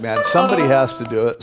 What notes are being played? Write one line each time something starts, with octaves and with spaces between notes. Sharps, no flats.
D5
D5
C4
B3
E4